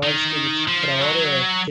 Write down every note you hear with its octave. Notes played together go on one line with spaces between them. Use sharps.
D#3
F3
F#3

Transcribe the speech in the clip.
horas que ele, para hora que,